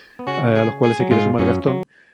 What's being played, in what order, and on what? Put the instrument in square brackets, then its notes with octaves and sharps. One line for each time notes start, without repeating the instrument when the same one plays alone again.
[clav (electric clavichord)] B3
[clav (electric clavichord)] C#3 C#4 [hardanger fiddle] F#4
[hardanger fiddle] G#4
G#4
[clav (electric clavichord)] F#3
[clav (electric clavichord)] G#2 G#3 [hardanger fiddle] F4
[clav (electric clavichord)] F#2 F#3 [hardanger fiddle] C#4
[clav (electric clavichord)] F#3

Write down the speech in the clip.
eh, a los cuales se quiere sumar Gastón,